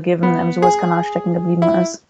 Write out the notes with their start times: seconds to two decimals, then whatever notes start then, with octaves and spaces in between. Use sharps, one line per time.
0.23 B3
0.62 G#4
1.62 E4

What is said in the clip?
Given im Suezkanal stecken geblieben ist.